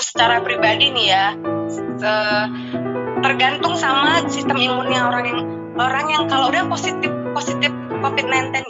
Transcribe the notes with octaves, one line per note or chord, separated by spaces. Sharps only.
A2 E3 D5
F#4
G4
D5
A2 E3 E5
A2 E3
A2 E3 D5
G4
B2
B2
B2 E4
G4
B4
A4
B2 F#4
A2 E3 G4
E4
D4
A2 E3 C#4
B3
C#4
B2 G4
B4
C#5
B2 D5
C#5
B4
A2 E3
A2 E3
A2 E3 E4
C#4
C#4
A2 E3
F#4
B2 D5
B4
B2 C#5
A2 E3 A4
G4
A4
B4
A2 E3 A4